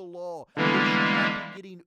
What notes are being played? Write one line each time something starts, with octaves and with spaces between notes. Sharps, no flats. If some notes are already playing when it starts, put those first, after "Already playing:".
D3 E3 G3 G#3 A#3 B3